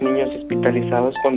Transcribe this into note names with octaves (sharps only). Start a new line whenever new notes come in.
C#4 D5
D4
A#2 F3
A5